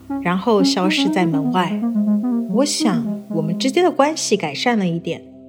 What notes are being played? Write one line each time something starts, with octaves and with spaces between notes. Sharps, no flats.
C#4
C#4
D#4
C#4
D#4
E4
C#4
B3
F#3
G#3
A#3
G#3
G#3
B3
A#3
F#3
G#3
D#4
A#3
G#3
G#3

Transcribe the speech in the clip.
然后消失在门外。我想，我们之间的关系改善了一点，